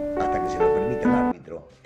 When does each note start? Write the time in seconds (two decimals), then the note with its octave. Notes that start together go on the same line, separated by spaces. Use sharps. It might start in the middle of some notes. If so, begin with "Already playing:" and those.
Already playing: D4
0.17 F#4
0.60 A4
1.05 B3